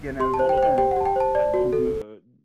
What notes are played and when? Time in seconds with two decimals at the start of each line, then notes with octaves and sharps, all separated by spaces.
0.20 G4 C6
0.34 A5
0.39 C5
0.49 G5
0.58 C5
0.63 G5
0.78 G4 G5
0.91 F#5
0.96 G4 A5
1.05 G5
1.16 C5 A5
1.35 D5
1.54 F#4
1.73 A4